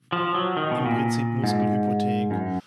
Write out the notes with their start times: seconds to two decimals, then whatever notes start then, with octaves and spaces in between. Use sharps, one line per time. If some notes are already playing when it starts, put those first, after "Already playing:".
0.12 F3
0.35 F#3
0.57 D#3
0.71 B2
0.86 A#2
1.44 G#2
2.31 F#2